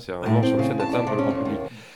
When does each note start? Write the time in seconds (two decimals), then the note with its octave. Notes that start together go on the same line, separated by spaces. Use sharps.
0.26 A2
0.43 C4
0.59 C#3
0.80 A5
0.93 D5
1.07 C3
1.18 C#4
1.30 F2
1.45 D#2